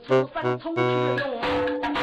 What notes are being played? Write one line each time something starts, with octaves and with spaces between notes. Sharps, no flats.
C3
B2
B2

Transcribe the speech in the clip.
冲去用，